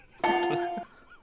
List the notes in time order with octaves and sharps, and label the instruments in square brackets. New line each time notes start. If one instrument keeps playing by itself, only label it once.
[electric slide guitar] F4 [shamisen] F#5 A5